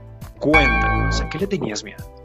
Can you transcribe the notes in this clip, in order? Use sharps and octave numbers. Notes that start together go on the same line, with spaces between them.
A1 G5 C#6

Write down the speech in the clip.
Cuéntanos, ¿a qué le tenías miedo?